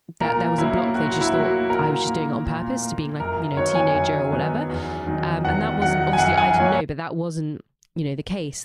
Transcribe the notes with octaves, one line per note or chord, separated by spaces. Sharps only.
A#2 A#4
F#3 A#3 E4
A#2 F#4
E4
F#3 A#3 F#4
A#2 A#4
A#3
A#2
A#3
F#2 A#4
D#3 F#3 B3 C#5
G#5
F#2
D#3 F#3 B3
E2
D#3 F#3
E2 F#5
D#3 F#3 F#5
G#5
F#2 F#5
G#5
E3 A#3 C#5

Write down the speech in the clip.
that there was a block. They just thought i was just doing it on purpose to being like you know teenager or whatever. Um, and that wasn't obviously i didn't know but that wasn't you know the case